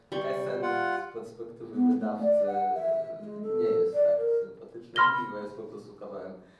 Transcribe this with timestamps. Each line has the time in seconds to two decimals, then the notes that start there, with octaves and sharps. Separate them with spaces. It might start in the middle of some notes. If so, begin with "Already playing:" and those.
0.12 G3 C#6
0.62 F4 F#5
1.74 B3
2.00 A3
2.21 D5
2.47 F#5
2.75 E5
3.20 G#3
3.43 A4
3.94 D5
4.18 A#4
4.96 B5 C6 F6 A#6 G7